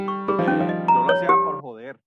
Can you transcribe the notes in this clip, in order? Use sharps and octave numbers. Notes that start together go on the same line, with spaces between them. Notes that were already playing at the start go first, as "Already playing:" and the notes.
Already playing: G3 G5
C#6
G3 G#4
F3
D#3 C#4
F3
D#5
A#5
C#5
G4